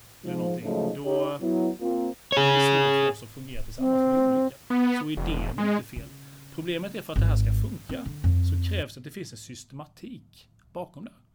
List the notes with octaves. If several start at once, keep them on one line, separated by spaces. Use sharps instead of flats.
G#2 F3
C#3 F3 F#3 G#3 A3 D#4
D#4 G4 C#5
F#3 B3 E4
A#3 C4 F4
G#4 C#5
C4
B3
E1
G#3
C#3
G#1
C4
D3
F2